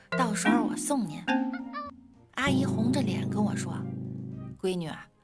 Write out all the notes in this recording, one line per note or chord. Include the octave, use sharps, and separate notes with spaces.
F3 A#4 E5
A3 B3 D4 D#4 F4
A#3 C4 C#4 C5 G5 A5
G#2 C3 F#3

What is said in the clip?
到时候我送您。阿姨红着脸跟我说：“闺女啊，